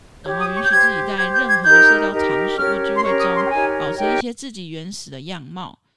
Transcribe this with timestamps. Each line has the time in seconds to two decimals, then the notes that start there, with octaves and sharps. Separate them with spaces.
0.24 G4 C#5 G6
0.40 D#6
0.55 C#6
0.65 G6
0.71 G4 C5 G#6
1.17 G4 C5 G#6
1.33 G6
1.49 G#6
1.64 D#4 G4 A#4 G6
2.12 D#4 G4 A#4
2.58 C#4 G4 A#4 C#5 F6
2.96 C6
3.05 C#4 G4 A#4 C#5 C#6
3.20 D#6
3.36 C6
3.46 G5
3.51 D#4 G4 A#4 C#5 G#5
3.98 D#4 G4 A#4 C#5 G5